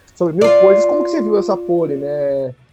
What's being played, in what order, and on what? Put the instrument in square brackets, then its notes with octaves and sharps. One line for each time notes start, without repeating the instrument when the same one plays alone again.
[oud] F4 D5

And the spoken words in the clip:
Sobre mil coisas. Como que você viu essa pole, né,